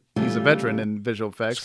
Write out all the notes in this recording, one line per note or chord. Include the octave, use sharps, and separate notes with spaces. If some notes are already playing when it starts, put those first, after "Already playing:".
C#3 E3 G3 A3 F4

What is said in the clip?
he's a veteran in visual effects.